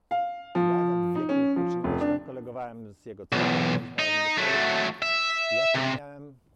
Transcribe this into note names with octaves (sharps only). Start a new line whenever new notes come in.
F5
F3
D#4
C#4
F3
F1
D4
B1 E2
D#4
F#3 A3
E5
C3